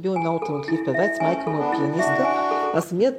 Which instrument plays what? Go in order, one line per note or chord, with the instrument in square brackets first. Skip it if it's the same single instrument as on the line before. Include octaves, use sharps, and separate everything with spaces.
[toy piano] G#5
A4
E4
E5
[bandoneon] A3 C#4 [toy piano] G#5
[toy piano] A4
[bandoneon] B3 D4
[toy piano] E4
[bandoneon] D4 F#4 [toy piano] E5
[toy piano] G#5
A4